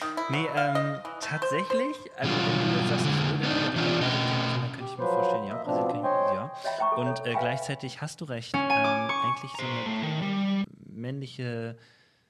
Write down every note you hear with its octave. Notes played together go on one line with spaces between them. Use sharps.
D#3
E4
F#3
F5
D#5
E3
A3
C5
C5
B2 E3 F#3 G3 F4
D3 G#3
B3 D4 D#4
E3 C#4 D4 F4
B2 C#4 D#5
G4
F3 F#3 B4 C5
A#3 D#5 E5
B2 F3 C4 D4
C5 C#5 D#5 G5 G#5 C6
C#5 D#5 E5 G5 B5
C5 E5 G5 A#5 C#6
A4
A4 C#5
B4 E5 F5 G5 G#5 B5
C#4
G#5
D6
C#6
C5 A#5
A2 A3
D#3
G3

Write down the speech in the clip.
Nee, ähm, tatsächlich, also wenn du jetzt sagst, ich würde lieber den Generalsekretär machen, dann könnte ich mir vorstellen, ja, Präsident kann ich, ja. Und äh, gleichzeitig hast du recht, ähm, eigentlich so eine äh, männliche